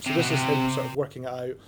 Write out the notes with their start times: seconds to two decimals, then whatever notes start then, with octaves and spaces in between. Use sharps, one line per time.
0.06 C3
0.18 B2
0.30 C3